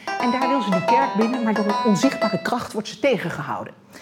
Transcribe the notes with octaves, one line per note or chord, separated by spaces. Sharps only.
G4
B3
E3
E5
A#3
G3
D#5
C#5
C#5
B3
E5
E5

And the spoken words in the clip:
En daar wil ze die kerk binnen, maar door een onzichtbare kracht wordt ze tegengehouden.